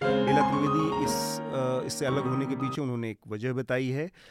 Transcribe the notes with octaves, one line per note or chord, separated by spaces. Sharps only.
C#3 G#3 C4 F5
G#5
C6
C#6
D#6
C#6
A#5
D#3 A#3 C#4
C3 D#3 G3 C#6
D#6
D#6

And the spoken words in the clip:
बेला त्रिवेदी इस इससे अलग होने के पीछे उन्होंने एक वजह बताई है।